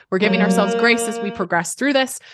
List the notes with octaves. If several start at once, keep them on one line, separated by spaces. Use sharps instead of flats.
F#3 G3 A#3
A#4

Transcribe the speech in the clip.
We're giving ourselves grace as we progress through this.